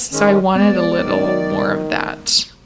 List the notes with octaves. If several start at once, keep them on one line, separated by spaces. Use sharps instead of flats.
D#3 G#3 C#4
G#3 B3 D5
D#3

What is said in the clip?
So I wanted a little more of that